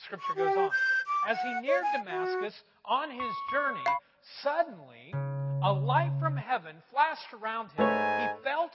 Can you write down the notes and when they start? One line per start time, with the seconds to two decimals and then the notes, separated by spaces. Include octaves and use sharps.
0.19 C#6
0.36 G4
0.71 G6
1.08 D6
1.31 F#5
1.66 C#5
1.82 G#5
2.08 F#4
3.20 C#6
3.48 C#6
3.86 F5 B5
5.12 C#3
7.78 G#2 A3 B4 C#5 G#5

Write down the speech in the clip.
scripture goes on. As he neared Damascus on his journey, suddenly a light from heaven flashed around him. He fell